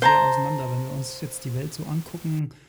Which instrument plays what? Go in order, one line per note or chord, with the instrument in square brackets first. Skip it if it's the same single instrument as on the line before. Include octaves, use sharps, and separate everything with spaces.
[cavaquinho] C5 A5 A#5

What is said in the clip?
sehr auseinander. Wenn wir uns jetzt die Welt so angucken,